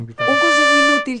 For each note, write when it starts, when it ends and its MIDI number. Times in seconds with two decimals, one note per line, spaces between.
0.21 1.02 74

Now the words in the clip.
invitar. Un consejo inútil